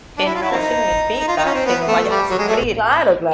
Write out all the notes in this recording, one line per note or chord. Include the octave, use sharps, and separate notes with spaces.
D4
E4
F4
E4
A#3 C4 D#4
D#4
F4
D#4
C#4
C4
B3
A3
G3
F#3
G#3
A3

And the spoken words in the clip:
Que no significa que no vayas a sufrir, Claro, claro.